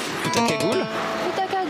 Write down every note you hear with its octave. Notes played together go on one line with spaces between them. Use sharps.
E4
A#3
A3
A3
A3